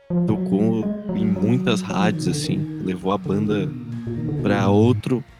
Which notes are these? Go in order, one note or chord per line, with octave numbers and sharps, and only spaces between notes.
F3
F#3
G#3
F#3
F#3
F#3
F3
D#3
B2
D3
D#3
D3
D#3
D3
B2
A#2
A#2
D#3
D3
B2
A#2
G#2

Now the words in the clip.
tocou em muitas rádios, assim. Levou a banda pra outro